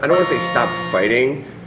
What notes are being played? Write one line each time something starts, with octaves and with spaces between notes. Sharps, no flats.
F3 F4 D#5 A#5 C#6 E6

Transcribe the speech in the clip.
I don't want to say stop fighting,